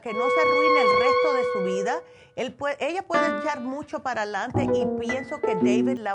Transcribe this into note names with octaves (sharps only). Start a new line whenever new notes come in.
B4 C#6
D4
B1
B4
A#3
B6
A4
B2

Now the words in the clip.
que no se arruine el resto de su vida, él puede, ella puede echar mucho para adelante y pienso que David la